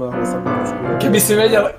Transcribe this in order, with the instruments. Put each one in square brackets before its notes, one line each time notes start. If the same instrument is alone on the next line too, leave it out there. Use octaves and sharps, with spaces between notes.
[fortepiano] F#3 B3 C4 D4 F4
B1 G#2 B3 D4 E4 D6
C2 C4 F4 D5 F5
C4 E4 F#4